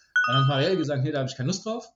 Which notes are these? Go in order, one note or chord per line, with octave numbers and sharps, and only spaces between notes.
F#6
D#6
G7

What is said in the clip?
Dann hat Marielle gesagt, nee, da habe ich keine Lust drauf.